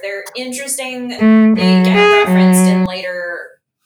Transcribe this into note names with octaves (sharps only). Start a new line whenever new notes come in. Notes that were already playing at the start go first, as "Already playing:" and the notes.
A3
F#3
G#4
F#3